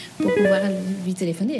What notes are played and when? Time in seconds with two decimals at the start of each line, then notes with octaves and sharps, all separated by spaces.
0.20 D#4
0.28 B4
0.37 G#4
0.45 D5